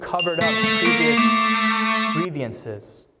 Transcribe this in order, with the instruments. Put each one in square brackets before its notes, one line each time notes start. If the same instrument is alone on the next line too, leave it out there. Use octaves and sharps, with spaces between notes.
[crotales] F7
[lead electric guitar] A3
A3
[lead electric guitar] A#3 [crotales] D7
[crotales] C7
[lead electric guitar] A3 [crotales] D6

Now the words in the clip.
covered up previous grievances,